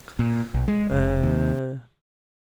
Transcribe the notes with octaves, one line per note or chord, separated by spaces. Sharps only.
A#2
B1
G#3
F1
D#2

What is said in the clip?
Ε...